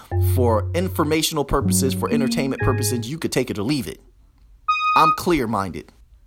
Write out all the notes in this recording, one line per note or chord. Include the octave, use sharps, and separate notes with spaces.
F#2
G2 F#3
A#3 D#7
G#2 G#4 G#5 G#6 A#6 D#7
D#6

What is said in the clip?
for informational purposes, for entertainment purposes. You could take it or leave it. I'm clear-minded.